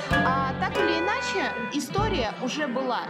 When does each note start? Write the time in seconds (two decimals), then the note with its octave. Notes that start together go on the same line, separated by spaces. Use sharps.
0.11 F#1 E2 F3 D4 G#6
0.75 F#4 G#4 B4 C#5 G6
1.98 A1 G3 D4